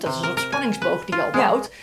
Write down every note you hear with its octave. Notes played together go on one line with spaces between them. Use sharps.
C3
A#4
A#4
G#5
B4
F4
G#3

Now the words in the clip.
Dat is een soort spanningsboog die je opbouwt.